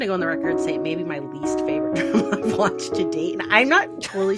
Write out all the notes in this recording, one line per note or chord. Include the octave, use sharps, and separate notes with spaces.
C#4 E4
D#4 F#4
D#4 F#4
D#4
C#4 E4
E4 G#4
F#4 A4
E4 G#4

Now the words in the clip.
to go on the record and say it may be my least favorite drama I've watched to date, and I'm not totally